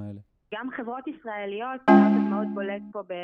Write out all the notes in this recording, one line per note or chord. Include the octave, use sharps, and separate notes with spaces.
G#3 C#4 F4 G5